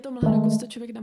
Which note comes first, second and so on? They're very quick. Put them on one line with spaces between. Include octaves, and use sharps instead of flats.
D#3 A3 G#3